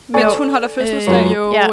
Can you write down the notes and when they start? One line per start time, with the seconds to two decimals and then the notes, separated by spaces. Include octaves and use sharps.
0.14 A4 D5 G#5 C#6
1.07 F#2 F4 F#4 C#5 C#6